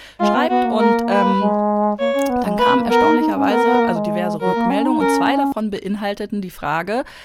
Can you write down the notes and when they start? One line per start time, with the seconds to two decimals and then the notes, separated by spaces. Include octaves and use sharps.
0.20 G#3 F4
0.34 B3
0.49 B3 F#4
0.64 A#3
0.79 A#4
1.10 B4
1.39 G#3
1.99 A#3 C#5
2.14 C#4
2.29 B3
2.45 G#3
2.59 A#3 B4
2.74 A#3
2.89 B3 A#4
3.04 D#4
3.19 D#4
3.35 C#4
3.50 B3 A#4
3.65 B3
3.79 A#3
3.95 G#3
4.40 F#3 A#4
4.55 A#3
4.70 C#4
4.85 D#4
5.00 C#4 A#4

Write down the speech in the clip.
schreibt. Und ähm, Dann kamen erstaunlicherweise also diverse Rückmeldungen und zwei davon beinhalteten die Frage,